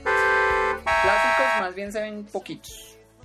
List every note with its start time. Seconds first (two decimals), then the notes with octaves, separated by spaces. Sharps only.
0.06 G4 A4 B4 C5
0.87 E5 G5 G#5 A#5 C#6